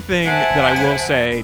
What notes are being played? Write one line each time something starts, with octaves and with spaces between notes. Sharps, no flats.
C5 E5 F#5 G#5 A5 D6